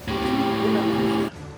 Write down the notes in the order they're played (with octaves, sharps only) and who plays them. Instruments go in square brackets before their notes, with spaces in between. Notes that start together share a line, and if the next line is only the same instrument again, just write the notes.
[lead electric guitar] A2 G4